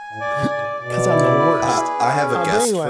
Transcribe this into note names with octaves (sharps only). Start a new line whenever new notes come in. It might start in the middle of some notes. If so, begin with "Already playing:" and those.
Already playing: G#5
A2
D5
C#3
D5
A2
B2 D5
E4
B4
G#4
C#4
G#4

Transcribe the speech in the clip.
because I'm the worst. Uh, I have a Uh, guest anyway.